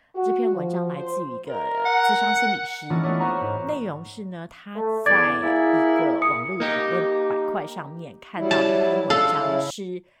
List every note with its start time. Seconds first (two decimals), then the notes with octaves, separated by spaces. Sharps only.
0.15 F#4
0.53 F3
0.95 C5
1.48 A#4
1.85 F#5
2.90 E3 G#3 A#3 C#4 D4 F4
3.03 A3 B3 D4 D#4 C#5
3.20 B4 C5 F5 F#5 A#5 C#6
3.41 G#2
4.74 A3
5.06 E2 D5 D6 G#6 A6
5.43 A#3 E4 G#4
6.22 D#6 C#7
6.60 A#3 D#4 G4
8.37 F#3 G3 E4
8.51 A5
9.10 D4 F4 A4 F5
9.36 C#3 C#4 E4